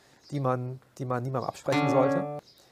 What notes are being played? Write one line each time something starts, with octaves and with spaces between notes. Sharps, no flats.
D3 C#4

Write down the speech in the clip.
die man, die man niemandem absprechen sollte.